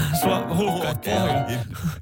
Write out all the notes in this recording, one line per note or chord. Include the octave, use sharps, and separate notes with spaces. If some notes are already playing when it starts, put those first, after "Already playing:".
F5
C2 B2 G3 A#3 F#5
F#5
A#2 F#3 A#3 F#5
F#5
F5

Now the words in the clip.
Sua, huuhkaat pohjo...